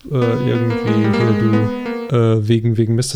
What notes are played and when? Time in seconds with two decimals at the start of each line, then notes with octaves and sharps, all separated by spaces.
0.22 B3
0.55 B3
0.70 A#3
0.87 G#3
1.04 G3
1.13 A#3
1.20 G#3
1.53 B3
1.86 A#3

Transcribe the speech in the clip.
äh, irgendwie hier du äh, wegen, wegen Mr.